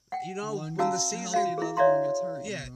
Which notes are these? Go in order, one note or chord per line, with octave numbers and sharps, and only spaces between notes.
F#5 G5
C#4 F#4 F5 A5 A#5 E6
F#4 F5
E4 G#4
C#5 D5 E5 F5 A#5 C6